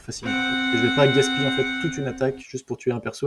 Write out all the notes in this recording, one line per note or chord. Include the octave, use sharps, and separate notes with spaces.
C4 F#5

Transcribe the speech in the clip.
facilement. Et je vais pas gaspiller en fait toute une attaque juste pour tuer un perso